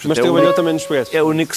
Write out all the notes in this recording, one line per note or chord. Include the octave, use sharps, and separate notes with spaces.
C#5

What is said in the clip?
Mas é o trabalhou único- também no Expresso. É o único que